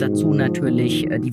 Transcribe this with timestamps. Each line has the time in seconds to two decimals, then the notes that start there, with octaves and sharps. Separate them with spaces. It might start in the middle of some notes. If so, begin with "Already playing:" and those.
Already playing: G#2 B2
0.13 D#3
0.39 F3
0.65 A#2 D#3
0.90 D#3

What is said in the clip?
dazu natürlich äh, die